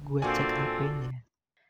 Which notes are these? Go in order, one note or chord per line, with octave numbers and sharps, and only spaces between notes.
A#2 C4 D4 F4 F#4 A4 G#5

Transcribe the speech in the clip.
gue cek HP-nya,